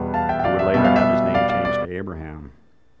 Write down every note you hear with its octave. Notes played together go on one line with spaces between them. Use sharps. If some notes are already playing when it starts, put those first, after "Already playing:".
Already playing: E2 B2 G3 B3
F5 A5
E5 G5
G5
D5 F5
E5
B2 G3 B3 E5
F5
E5
D5 F5
D5 F5
D5